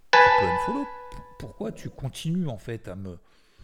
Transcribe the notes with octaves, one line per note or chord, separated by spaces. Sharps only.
B4 G#5 A5